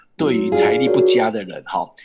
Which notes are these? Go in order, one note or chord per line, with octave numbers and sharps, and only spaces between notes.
F#3 C4 E4
D4 F4 G#4 F5
F#4 A#4 C#5 D5